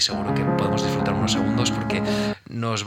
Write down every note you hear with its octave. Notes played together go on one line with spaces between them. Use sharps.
C#2
C#3
F3
C#3
C#3
C#2
A2
C#4
A2
C#4
G#3
G#3